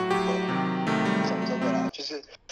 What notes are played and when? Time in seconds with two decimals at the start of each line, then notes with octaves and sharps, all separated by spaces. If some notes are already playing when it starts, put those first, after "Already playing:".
Already playing: A2 F#3 F#4
0.10 A2 F#3 G4
0.49 C3 D#3 F#3
0.87 C3 D#3 F#3 A3
1.05 G3
1.24 C3 F#3 A3
1.42 A3
1.61 C3 F#3 C4